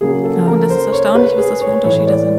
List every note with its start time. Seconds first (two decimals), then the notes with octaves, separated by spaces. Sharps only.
0.01 C#3 F#3 A#3 G#4
0.24 A4
0.47 A#4
0.70 C5
0.92 C#5
1.15 B4
1.38 G#4
1.61 C#5
1.84 A2 E3 A3 C#5
2.07 D5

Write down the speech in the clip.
Und es Ähm, ist erstaunlich, was das für Unterschiede sind.